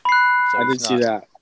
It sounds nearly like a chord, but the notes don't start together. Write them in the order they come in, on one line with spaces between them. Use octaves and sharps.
B5 C7 F#6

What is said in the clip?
So I he's did see not- that.